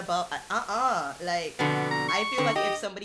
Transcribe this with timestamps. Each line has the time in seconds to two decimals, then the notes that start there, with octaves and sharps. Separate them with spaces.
1.59 F2 B2 D3 B3
1.91 A#5
2.08 C#6
2.38 D3 C4
2.55 G4 D#5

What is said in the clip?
about uh uh-uh. uh like I feel like if somebody